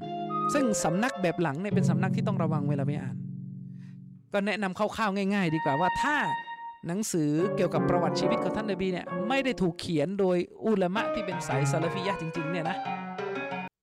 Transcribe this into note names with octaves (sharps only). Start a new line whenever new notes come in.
D#3 G#3 F4 F5
D#6
C5
C#5 E5 A5
F5
A#2 C#3 F#3 A3
A#5
A#5
D3 G3 C#5
C#3 F3 F#3 A#3 F4 G4
F3 B4
D#3 A3 C#4 D4 F#4 A4
F3 C#5
D#4
D5
D#3
C#3
A#2
B4
C#4
G5
F#3
G3
C#4
F#3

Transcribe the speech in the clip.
ซึ่งสำนักแบบหลังเนี่ยเป็นสำนักที่ต้องระวังเวลาไปอ่านก็แนะนำคร่าวๆง่าย ๆ ดีกว่าว่าถ้าหนังสือเกี่ยวกับประวัติชีวิตของท่านนบีเนี่ยไม่ได้ถูกเขียนโดยอุลามะที่เป็นสายซาลฟียะจริง ๆ เนี่ยนะ